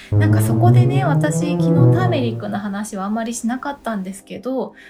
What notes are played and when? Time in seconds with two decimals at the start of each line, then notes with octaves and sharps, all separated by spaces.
0.12 G#2
0.30 A2
0.49 A#2
0.67 B2
0.85 C#3
1.04 D#3
1.22 E3
1.40 F3
1.59 E3
1.77 B2
1.96 A#2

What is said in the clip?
なんかそこでね私昨日ターメリックの話はあんまりしなかったんですけど